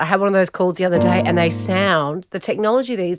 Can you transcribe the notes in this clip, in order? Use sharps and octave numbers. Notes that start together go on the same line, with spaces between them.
G#2 A#3 F4 D5 A5